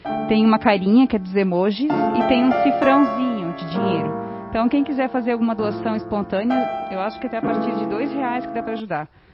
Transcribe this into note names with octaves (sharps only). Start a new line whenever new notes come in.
D3 A3 E5 G5
C#3 F3 A3 F5 A5
E5 G5
D5 F5
C#5 E5
A2 G3 A#3
A2 F3 A3
E5 G5
C#3 E3 A3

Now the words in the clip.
tem uma carinha que é dos emojis e tem um cifrãozinho de dinheiro. Então, quem quiser fazer alguma doação espontânea, eu acho que até a partir de dois reais que dá para ajudar.